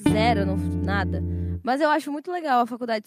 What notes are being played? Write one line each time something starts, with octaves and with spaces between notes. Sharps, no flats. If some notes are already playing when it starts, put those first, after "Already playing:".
F2 E3 D4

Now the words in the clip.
Zero, não, nada. Mas eu acho muito legal a faculdade.